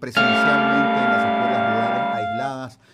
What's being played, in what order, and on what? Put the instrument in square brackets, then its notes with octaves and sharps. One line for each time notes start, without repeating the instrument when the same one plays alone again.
[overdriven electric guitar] G3 C#4 [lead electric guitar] A3 [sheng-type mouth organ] F5 [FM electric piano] F6